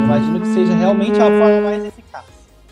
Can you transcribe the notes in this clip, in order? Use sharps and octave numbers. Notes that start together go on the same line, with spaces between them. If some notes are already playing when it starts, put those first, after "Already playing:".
Already playing: A3
A3
G#3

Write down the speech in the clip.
eu imagino que seja realmente a forma mais eficaz.